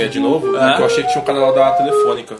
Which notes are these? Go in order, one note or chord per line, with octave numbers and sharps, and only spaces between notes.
C#4
G4
C4
A#4
F#5
G#4
C5
F5
G#4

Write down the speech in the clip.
É de novo? É. Porque eu achei que tinha um cara lá da Telefônica.